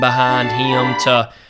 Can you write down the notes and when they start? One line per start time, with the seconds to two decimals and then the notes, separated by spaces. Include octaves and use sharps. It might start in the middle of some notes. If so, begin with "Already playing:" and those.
Already playing: A5
0.28 D4 F#4 A4
0.68 A#3 D4 G4 B5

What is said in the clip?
behind him to